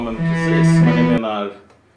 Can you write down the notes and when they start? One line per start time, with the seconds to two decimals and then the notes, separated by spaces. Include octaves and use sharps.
0.16 E3
0.85 B3